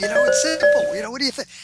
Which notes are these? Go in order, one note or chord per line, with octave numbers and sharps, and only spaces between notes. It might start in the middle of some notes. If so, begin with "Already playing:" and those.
D#5
D5
C5
D5